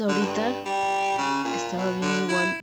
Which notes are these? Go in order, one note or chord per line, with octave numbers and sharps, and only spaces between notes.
D3
G2
G3
C#3
A#2
B2
D3
E4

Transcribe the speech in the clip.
ahorita estaba viendo igual,